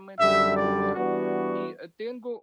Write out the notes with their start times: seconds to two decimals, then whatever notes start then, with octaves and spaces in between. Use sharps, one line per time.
0.19 F#2 D3 G3 E5
0.57 D5
0.94 E3 G3 B3 D4 F#4